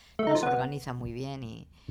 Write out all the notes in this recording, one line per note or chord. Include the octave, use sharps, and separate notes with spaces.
A3
D#4
F3
B3